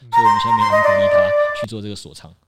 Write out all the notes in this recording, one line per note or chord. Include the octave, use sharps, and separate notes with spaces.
A#5
C6
A#5
C6
D#5
D5